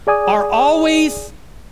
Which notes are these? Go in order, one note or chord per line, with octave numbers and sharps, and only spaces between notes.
G#4 D5 G#5 D#6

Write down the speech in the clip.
are always